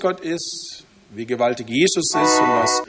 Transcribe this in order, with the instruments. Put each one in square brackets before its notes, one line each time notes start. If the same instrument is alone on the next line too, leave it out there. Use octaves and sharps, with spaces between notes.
[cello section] D#4 B4 [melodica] F#4 [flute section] E5 A5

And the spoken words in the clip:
Gott ist, wie gewaltig Jesus ist und was